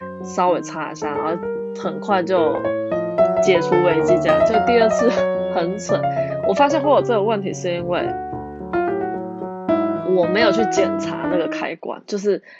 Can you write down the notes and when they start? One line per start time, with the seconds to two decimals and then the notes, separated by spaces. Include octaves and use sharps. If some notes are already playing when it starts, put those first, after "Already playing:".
Already playing: F#2 C5
0.20 F#3
0.47 D#3
0.75 D#3
1.02 G#2 A4
1.15 A4
1.28 G3 A4
1.43 A#4
1.55 G3
1.83 G3
2.10 A2
2.37 A2 A#4
2.46 B4
2.55 C5
2.64 A2 C#5
2.91 F3 D#5
3.18 F#3 E5
3.37 E5
3.45 D3
3.55 B4
3.72 D3 A4
3.91 A#4
3.99 D#2
4.08 E5
4.27 F2 D#5
4.40 E5
4.54 F#3 F5
4.67 F5
4.81 F#3 E5
4.91 D#5
4.99 D5
5.08 F#3
5.17 C#5
5.35 F2
5.62 F3
5.89 C#3 D5
6.03 F5
6.16 F2 E5
6.30 D#5
6.43 F#3 E5
6.57 D5
6.70 C#3 C#5
6.84 G#4
6.97 C#3 G4
7.25 F#3
7.52 C#3
7.79 D2
7.99 F4
8.06 D2 F#4
8.33 D2
8.60 F#3
8.73 F4
8.87 A2 G4
9.01 F#4
9.14 F#3
9.41 F#3
9.68 G#2 E4
9.96 E3
10.23 G#2 D#4
10.40 E4
10.50 E3
10.59 F#4
10.77 G2 E4
11.03 E3
11.24 D4
11.30 E3 D#4